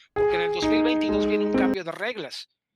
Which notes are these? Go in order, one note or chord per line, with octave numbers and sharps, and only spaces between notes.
G#4
D#4
G#3
C4